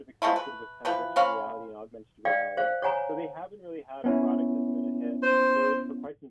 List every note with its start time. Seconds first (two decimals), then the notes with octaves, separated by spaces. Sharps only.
0.22 F3 G#3 A3 E4
0.36 B4
0.85 E3 F3 B4
1.16 C4 C#4 F5 B5
2.25 D5 F5 G5
2.57 C5 F5
2.82 C#5 F#5 G#5 A#5
4.04 B3 C#4 E4
5.23 C5